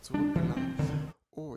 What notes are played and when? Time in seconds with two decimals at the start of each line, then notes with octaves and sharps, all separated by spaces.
0.14 G3 D4
0.35 E3
0.57 C4
0.79 D3